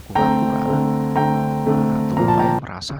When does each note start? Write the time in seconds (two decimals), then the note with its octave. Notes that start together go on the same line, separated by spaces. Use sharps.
0.15 D3 A3 C4 G5 A#5
0.66 D3 A3 C4
1.16 D3 A3 C4 G5 A#5
1.66 D3 A3 C4
2.17 A#2 F3 A#3 A#5
2.28 A5
2.39 G5 A#5